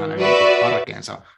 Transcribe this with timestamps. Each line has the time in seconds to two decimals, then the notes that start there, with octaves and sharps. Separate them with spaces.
0.19 F#4 B4 D5 E5